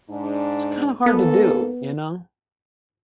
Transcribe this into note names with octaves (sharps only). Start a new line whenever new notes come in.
G#2 D4
G#2 A#3 B3 A4